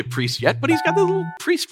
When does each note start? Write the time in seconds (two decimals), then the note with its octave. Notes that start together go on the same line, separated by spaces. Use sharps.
0.06 B2
0.39 A#2
0.70 F#5 A5
0.86 E3